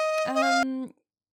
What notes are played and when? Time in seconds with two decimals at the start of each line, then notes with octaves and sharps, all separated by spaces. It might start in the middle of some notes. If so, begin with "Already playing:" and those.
Already playing: D#5
0.35 D#5
0.42 F5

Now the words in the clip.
Ähm,